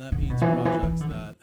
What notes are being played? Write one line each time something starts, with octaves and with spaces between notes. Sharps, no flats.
D3
D3
B2
E3
B2
E3
E3
D3
E3